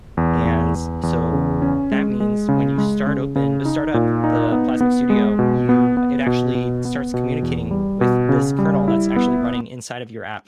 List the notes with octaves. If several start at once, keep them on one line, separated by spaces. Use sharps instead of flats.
E2
E2
E2
E2
C#3
C#4
G#3
G#3
C#3
G#3
C#3
C#3
D#4
A#2
D#4
B3
B3
G#3
B2
B3
B3
B2
B2
B3
B2
E2
G3
B2
C#3
G3
E4
B3